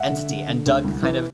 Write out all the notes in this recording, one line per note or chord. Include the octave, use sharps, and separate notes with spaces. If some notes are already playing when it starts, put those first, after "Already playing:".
Already playing: E5 F#5
D3
D3
D3
D2
C2
E3